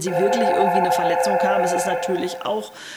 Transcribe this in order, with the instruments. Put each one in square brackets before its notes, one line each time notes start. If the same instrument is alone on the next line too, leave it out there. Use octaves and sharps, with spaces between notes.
[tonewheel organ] C5 F5 F#5 G#5 A5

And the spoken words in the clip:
sie wirklich irgendwie eine Verletzung haben, ist es natürlich auch